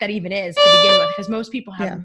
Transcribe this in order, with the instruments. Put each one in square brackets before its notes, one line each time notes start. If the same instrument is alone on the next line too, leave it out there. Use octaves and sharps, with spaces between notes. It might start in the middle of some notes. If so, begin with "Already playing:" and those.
[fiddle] D5